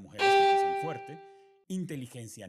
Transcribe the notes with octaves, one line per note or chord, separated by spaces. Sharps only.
G4